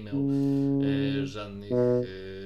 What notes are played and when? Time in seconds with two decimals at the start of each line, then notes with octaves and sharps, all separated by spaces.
0.13 C#3
1.71 B2